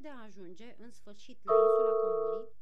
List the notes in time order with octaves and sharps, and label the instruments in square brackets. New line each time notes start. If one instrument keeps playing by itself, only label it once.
[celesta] A4 A#4 E5 C#6 D#6 E6